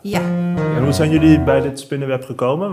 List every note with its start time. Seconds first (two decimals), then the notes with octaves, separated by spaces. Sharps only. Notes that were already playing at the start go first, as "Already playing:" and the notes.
0.13 F3
0.57 D#3
0.82 F#2
1.00 B3
1.17 E2
1.47 A#4